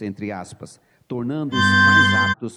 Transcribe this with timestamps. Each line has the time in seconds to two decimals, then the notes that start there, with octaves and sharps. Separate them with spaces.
1.53 G2 B3 C6 G6 A6